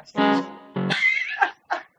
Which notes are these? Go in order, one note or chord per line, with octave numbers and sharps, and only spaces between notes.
F#3 G#3 C#4 B4
C#3 F#3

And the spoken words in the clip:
asepso